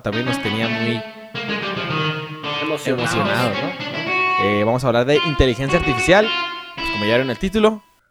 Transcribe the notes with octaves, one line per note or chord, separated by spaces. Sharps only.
D#4
C#4
B3
A3
A#3
G#3
G3
F3
D#3
D3
E3
F3
G3
C4
C#4
D4
E4
F#4
F4
F#4
F#4
F#4
F4
E4